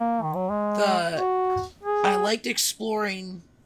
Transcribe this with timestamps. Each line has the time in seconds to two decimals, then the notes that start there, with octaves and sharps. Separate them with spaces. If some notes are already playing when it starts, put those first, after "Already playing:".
Already playing: A#3
0.22 D#3
0.35 F#3
0.50 G#3
1.16 F#4
1.84 G#4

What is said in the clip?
the i liked exploring